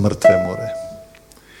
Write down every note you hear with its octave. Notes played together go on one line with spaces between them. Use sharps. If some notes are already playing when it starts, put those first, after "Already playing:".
E5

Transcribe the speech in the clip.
Mŕtve more.